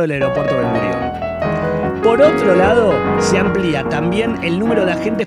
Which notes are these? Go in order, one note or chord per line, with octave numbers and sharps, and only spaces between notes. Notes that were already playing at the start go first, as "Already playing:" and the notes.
B1 C#5
D#5
C#5
B2 A#3 C#4
D#5
E1 F#5
E5
E2 D#3 G#3 D#5
B4
F#2 F#4
G#4
E3 A#3 C#4 G#4
A#4
C#5
F#1 B4
G#4
F#2 D#3 G#3 B3
A#4
A#1 A#4
A#2 A#3
F#2
E3 B3 D#4